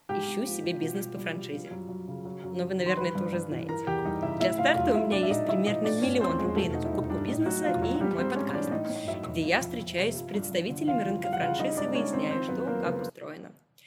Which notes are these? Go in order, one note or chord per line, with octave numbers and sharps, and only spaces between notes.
G#2 G4 G5
G#2
F3
F3
B2
B2
G3
G3
F3
F#2
F#2
C#3
F#3
F#2
F#2
D#3
C6
G3 B4 B5
G2
G2
E3
E3 A#4 A#5
E2 G4 G5
G3 D#4 D#5
C#3 E4 E5
A2 E4 E5
A2 F4 F5
F#3 F4 F5
F#3 E4 E5
G#2 D4 D5
E5
G#2 D#4 D#5
F3 E4 E5
F3 D#4 D#5
A2 D4 D5
A2 C#4 C#5
F3 C4 C5
F3 G#3 G#4
B2 A3 A4
B2 D#4
E4
G3 D#4
D#4
G3 D4
A2 D#4
A2 F#3 F#4
F3 F4
F3 F#3 F#4
G3 G4
G#2 C4 C5
G#2 C#4 C#5
E3 D4 D5
A2 D#4 D#5
A2
F#3 E4 E5
F#3
F3
F2
F2
C3
F3
G2
G2
D3
E3 F4 F5
F2
G3 F5
F#5
C#3 F4 F5
G3 D#4 D#5
G#2 D4 D5
G#2 C#4 C#5
D#3 C4 C5
F3 C4 C5
F#2 B3 B4
F#2 A#3 A#4
C#3 B3 B4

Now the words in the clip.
ищу себе бизнес по франшизе. Но вы, наверное, это уже знаете. Для старта у меня есть примерно миллион рублей на покупку бизнеса и мой подкаст, где я встречаюсь с представителями рынка франшиз и выясняю, что как устроено.